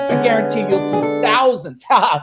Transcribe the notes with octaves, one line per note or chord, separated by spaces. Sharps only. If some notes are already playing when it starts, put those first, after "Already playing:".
Already playing: C#4
D3 G#3 B3
D4
G#4
A4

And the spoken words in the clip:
I guarantee you'll see thousands.